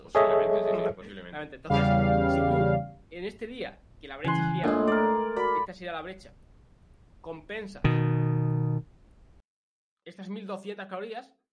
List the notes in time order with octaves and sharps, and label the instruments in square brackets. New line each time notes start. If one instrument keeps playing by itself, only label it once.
[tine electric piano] G#4 A4 C#5 D#5 E5
[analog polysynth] E2 C#3 G3 F5
[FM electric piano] C#3 E3 F#6 [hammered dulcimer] G#5 C6
[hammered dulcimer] A2 G#3 [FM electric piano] A#3 D4 F4
[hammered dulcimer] A#4 D5
[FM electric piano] F#4 A#4 D5 [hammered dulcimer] B5
[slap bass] B2 D#3